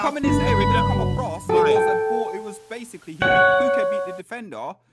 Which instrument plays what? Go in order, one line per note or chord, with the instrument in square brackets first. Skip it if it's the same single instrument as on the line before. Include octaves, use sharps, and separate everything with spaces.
[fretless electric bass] F#1 G2 D4 [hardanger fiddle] B4 B5
[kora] A4
G5
[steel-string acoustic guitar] C#5 [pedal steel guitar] F#5